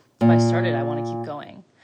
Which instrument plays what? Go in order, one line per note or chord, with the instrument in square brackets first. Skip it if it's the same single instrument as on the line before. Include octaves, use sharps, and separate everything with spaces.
[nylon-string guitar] A#2